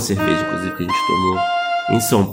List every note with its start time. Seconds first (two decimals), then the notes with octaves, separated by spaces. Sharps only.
0.17 D#4
0.89 C6
1.35 F5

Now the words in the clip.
cerveja, inclusive, que a gente tomou em São